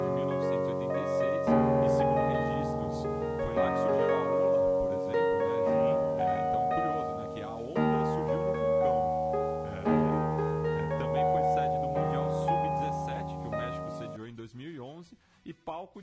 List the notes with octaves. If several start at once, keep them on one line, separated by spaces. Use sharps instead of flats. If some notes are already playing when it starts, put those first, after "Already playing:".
Already playing: F#2 C#3 F#4 G#4
C#5
A#4
C#5 D#5
D#5
D#2 C#3
G#5
D#5
D#5
G#4
A#4
C#5
F#2 C#3 D#5
G#4
A#4
C#5
A#4
C#5
D#2 D#3 D#5
F#5
D#5
F#5
D#5
D#2 D#3 A#4
C#5
C#5
F#5
G#4
D#2 D#3 G#4
D#4
G#4
A#4
C#5
F#5
F#5
F#2 D#3
G#5
D#5